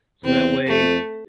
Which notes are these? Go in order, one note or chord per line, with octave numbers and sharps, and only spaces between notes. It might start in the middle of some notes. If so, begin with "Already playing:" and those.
E2 C4
F2 A3